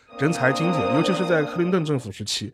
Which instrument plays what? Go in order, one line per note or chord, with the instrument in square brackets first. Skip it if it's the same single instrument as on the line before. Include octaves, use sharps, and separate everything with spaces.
[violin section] A#3 C4 D4 D#6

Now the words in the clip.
人才精简，尤其是在克林顿政府时期。